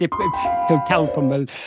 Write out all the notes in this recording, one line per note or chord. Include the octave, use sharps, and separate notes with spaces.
C6
B5
G5
F5
D5
C5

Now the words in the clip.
To tell from the